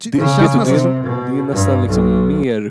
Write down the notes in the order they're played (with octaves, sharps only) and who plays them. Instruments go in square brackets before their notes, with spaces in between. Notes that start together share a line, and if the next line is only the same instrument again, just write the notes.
[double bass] C#3
C3
B2
G2
B1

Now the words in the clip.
Det- det känns vet du, nästan det är- som... det är nästan liksom mer